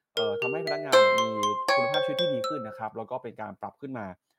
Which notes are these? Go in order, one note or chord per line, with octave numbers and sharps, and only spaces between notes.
A#4
G4
E5
C5 E6
C6
C6
C#5 G5
C5
C5
E6